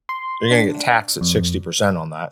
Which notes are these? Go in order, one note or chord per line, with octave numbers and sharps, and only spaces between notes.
C6
D4
F2